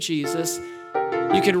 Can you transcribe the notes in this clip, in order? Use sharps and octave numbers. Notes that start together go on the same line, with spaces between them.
F4 A4
G4 A#4
F4 A4
E4 G4